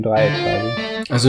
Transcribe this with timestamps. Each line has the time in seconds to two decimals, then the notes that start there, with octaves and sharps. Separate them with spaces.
0.17 D3
0.34 F4
0.53 D5
0.77 A3